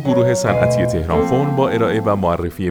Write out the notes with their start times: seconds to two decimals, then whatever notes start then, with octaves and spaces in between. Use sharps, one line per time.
0.05 F#3
0.46 D2 B2 F5 G#5
1.09 F3 A#3 C4 A4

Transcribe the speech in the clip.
گروه صنعتی تهران فون با ارائه و معرفی